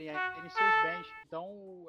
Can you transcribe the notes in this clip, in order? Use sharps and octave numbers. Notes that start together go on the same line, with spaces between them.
F#4
A4